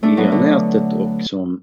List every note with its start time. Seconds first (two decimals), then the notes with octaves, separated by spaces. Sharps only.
0.03 A3 D4
0.17 F#3 B3
0.32 D3 F#3